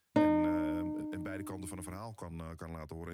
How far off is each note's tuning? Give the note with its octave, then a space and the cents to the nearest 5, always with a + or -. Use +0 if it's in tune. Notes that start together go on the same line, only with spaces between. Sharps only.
D#4 -35